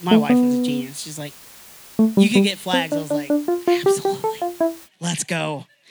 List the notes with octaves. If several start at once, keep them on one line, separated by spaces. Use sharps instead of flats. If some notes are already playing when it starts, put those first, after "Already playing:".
A3
B3
A3
G3
G3
C4
D4
D4
D4
F4
F4
G4
G4
A4
F4
E4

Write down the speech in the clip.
My wife is a genius. She's like, you could get flags. I was like, absolutely. Let's go.